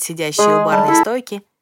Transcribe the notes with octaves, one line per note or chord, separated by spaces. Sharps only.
G#3 G#4
G3 A5
E4 A4